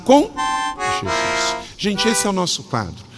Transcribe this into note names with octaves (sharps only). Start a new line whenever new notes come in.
G5 A5 C6
F#4 G#4 C#5
F3 A#3 E4
G4 B4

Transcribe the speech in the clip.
com Jesus. Gente, esse é o nosso quadro.